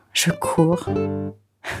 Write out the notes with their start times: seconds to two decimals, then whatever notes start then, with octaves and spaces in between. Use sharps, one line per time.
0.30 D5
0.44 C5
0.58 B4
0.73 B4
0.87 G2 D3 G3 D4 G4
0.96 A4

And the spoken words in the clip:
je cours.